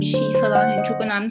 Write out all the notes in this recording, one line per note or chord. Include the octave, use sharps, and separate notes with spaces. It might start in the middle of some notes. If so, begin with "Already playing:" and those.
Already playing: D3 F#3 A3 D4
C5
C5
F#5
D#5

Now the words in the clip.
bir şey falan hani çok önemli